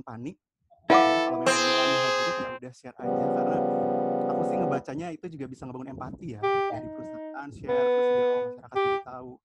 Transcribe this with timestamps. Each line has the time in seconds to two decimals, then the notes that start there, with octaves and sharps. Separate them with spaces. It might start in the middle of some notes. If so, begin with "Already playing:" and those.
0.90 E4 A4 B4 F5 F#5 D6
1.46 C4 G#4
3.00 C#3 F3 G3 B3
6.43 G4
6.71 D#4
7.68 B3
8.75 G4